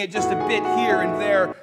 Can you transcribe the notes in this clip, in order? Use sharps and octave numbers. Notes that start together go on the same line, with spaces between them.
A2 E3 B3 D#4 F#4 F#5
G#4 G#5
F#4 F#5
A2 E3 B3 D#4 E5